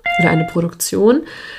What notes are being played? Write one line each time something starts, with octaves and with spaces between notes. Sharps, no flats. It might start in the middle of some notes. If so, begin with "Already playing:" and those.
F5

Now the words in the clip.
oder eine Produktion